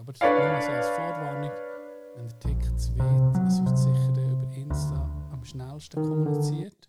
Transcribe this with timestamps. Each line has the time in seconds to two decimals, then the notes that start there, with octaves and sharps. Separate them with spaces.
0.21 D4 B4 C#5 D5 F5
2.44 A#1
3.00 C3
3.35 F#3
3.66 C3
4.70 D2
5.97 D#3
6.26 D3